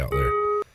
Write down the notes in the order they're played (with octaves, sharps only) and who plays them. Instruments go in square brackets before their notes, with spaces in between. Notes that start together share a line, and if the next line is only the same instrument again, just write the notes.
[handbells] G#4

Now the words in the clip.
out there.